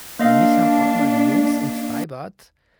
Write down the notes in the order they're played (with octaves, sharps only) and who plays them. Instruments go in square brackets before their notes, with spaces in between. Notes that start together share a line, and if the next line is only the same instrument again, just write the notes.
[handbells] A#3 D#5 F5 [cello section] D4